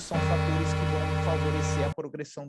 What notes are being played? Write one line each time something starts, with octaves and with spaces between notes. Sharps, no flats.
F2 D#3 G3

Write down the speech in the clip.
são fatores que vão favorecer a progressão